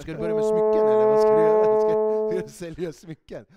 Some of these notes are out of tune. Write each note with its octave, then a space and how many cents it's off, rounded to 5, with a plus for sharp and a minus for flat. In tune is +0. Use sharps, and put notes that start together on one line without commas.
A3 -35